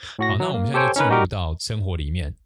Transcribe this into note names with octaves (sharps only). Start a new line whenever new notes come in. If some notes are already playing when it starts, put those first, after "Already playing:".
A2 F#4 A#6
F#3
A#3
G4 A4 C5 C#5 G5 G#5
C#4 D#4 A#4 B4
G3 D#4 F#4 G4 A#4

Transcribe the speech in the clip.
好，那我们现在就进入到生活里面。